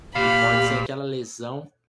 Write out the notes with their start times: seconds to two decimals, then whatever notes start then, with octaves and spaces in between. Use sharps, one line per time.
0.15 A#2 G4 F5 B5